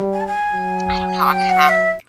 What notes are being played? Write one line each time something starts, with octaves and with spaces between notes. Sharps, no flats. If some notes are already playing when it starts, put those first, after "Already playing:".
Already playing: G3
G#5
A5
G#5
F#3
G5
F#5
E5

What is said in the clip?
don't know. I kind of